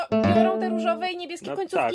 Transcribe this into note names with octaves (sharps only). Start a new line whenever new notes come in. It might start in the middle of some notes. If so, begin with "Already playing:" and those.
A3
G2
A3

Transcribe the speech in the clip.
biorą te różowe i niebieskie No końcówki tak.